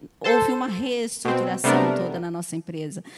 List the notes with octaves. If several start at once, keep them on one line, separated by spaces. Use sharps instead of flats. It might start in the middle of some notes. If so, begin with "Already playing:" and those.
A4 C5 A5
B2 C4
C3 G3 A3 B3 D4 A#4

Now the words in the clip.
houve uma reestruturação toda na nossa empresa.